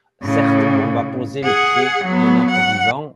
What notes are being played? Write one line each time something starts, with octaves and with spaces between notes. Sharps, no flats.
A2 C#3
G#4 F#5
F#3 B3
F#5